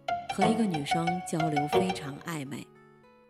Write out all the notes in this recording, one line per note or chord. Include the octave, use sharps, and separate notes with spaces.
F5
G5
G#2 F3 A3 F#5
G5
F#5
F#5
F5
F#5
A#2 F#3 A#3 G5
G5